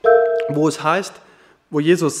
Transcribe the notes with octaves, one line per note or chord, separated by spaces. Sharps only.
A4 A#4 E5 F5 E6 G6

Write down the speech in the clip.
wo es heißt, wo Jesus